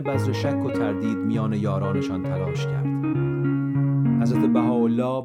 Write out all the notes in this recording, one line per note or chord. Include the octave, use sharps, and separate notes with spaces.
G#4
G#2 A#4
A#4
C#4 C#5
C#5
C#4 A#4
C#4
C#3
C#3
A#4
C#4 G#4
C#3 C#5
A#4
G#4
C#3 A#4
C#4
D#4
C#3 F4
C#4
C#3
A#3
A#3 D#4
D#4